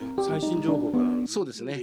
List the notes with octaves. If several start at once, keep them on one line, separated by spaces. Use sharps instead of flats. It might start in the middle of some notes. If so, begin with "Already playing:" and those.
Already playing: C4 A#4
G4
D#4
D4
B3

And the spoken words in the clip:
ね。最新情報がそうですね。